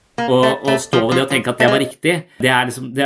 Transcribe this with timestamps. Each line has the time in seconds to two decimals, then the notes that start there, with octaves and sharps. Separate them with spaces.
0.18 A#3
0.43 A3
0.68 A3
0.93 F3
1.12 F3
1.30 F3
1.60 A3
1.68 G#3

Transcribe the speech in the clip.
og, og, stå ved det og tenke at det var riktig, det er, liksom, det